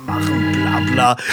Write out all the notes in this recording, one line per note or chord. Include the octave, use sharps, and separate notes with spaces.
G2 D#3 G#5 B5 F6